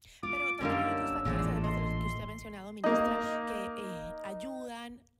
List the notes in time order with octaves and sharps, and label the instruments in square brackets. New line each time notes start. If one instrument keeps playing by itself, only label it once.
[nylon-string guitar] F4 [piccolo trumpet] D6
[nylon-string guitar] F#2 C#4 D#4 [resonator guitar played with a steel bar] D3 G3 A#3 [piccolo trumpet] E6
[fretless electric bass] A1 A#2 [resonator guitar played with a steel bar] D3 G#3 A3
[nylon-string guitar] D#5 [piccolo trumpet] C6
[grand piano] A#3 D#5 [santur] D#4